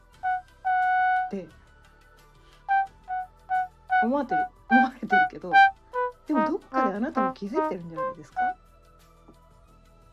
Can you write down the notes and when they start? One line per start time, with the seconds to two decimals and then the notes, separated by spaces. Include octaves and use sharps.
0.24 F#5
0.66 F#5
2.69 G5
3.09 F#5
3.50 F#5
3.91 F#5
4.31 F#5
4.71 G5
5.12 F#5
5.53 G5
5.94 B4
6.34 D#4
6.74 C4
7.16 C4
7.55 D#4
7.97 C5
8.37 F#5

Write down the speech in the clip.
って思われてる 思われてるけどでもどっかであなたも気づいてるんじゃないですか？